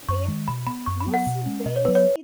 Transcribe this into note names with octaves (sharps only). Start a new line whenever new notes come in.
F#2 C#6
D#3 G#3
B2 B5
B3 B5
F#2 C#6
B5
F#3 B3
F#5
B2
G#3 C#4
B2 D#5
C#5
F#3 B3 B4
C#5